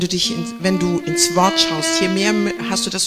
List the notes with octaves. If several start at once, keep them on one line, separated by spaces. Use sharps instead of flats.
A#3
D4
F4
E4
E4
F4
A#3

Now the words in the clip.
du dich, in, wenn du ins Wort schaust, je mehr hast du das